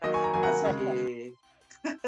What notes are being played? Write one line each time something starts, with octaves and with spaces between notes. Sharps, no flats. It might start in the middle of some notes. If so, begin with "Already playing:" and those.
D#3 F#3 A#3 D#5
G#5 C#6
A#5
D#3 F#3 A#3 G#5
F#5 A#5
C#3 G#3